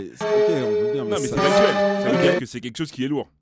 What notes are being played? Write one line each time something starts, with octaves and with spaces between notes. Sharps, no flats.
G#3
F#3
G3
F3